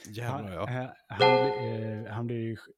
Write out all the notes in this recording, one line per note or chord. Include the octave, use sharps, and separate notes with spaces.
G#4 C5 F#5 A5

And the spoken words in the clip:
Jävlar ja. han, han blir, eh, han blir,